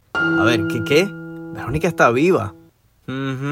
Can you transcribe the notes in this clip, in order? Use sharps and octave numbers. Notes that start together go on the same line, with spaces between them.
E3 F6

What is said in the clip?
A ver, ¿qué qué? Verónica está viva.